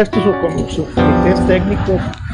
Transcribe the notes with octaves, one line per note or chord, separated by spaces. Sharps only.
E4 F#4 D5
C#4
E2 F3 G3 B3 D4